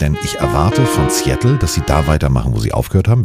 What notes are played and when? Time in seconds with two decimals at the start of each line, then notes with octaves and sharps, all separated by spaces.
0.14 G#4
0.42 F4
0.70 D#4 A#4
0.85 F4
0.97 F#4
1.80 G#4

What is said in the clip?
Denn ich erwarte von Seattle, dass sie da weitermachen, wo sie aufgehört haben.